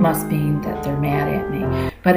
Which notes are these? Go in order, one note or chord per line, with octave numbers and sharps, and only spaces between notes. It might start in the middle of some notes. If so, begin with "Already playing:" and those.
Already playing: G#1 G#2 D#3 G#3 G#4 C5
D2 D3 G#3
G4
F1 F2 C3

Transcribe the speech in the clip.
must mean that they're mad at me. But